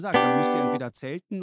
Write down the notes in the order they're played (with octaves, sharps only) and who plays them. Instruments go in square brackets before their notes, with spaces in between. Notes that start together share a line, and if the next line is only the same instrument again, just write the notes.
[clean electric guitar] B3 D4 G4